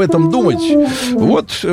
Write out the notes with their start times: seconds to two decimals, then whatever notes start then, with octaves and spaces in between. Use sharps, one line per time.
0.09 E4
0.39 F4
0.54 E4
0.70 D4
0.84 C4
1.00 B3
1.15 A3